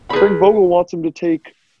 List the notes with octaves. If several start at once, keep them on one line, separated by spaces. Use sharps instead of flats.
G#4 B4 B5